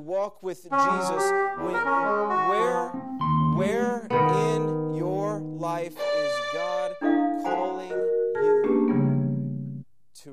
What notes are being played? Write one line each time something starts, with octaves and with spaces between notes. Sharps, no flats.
C#4
F#3
G4
E2
A#4
C#4
G#3
F#4
F3
C4
D#2 C6
G3 A3
D#3 B3
D5
D4 E4 A4 D#5 F5
F#4 A4 C5 F#5 G#5 A#5
F#4 A#4 D#5
G#4 A5 F6 G#6 A#6
A3 A#3 C#4 D4 G4 B4
C#3 E3 F3 G3 A#3 B3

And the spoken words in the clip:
walk with Jesus. Where, where in your life is God calling you to